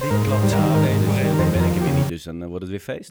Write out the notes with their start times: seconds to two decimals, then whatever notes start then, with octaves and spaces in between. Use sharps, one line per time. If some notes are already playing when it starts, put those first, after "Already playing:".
0.01 C5
0.10 G#2 A#4
0.27 G#2
0.32 C5
0.43 G3
0.53 A#4
0.58 D#3
0.75 G#2 A#4
0.90 G#2
1.07 G3
1.23 D#3
1.34 A#4
1.38 F2 C5
1.54 F2
1.60 A#4
1.71 F3
1.81 G4
1.87 C#3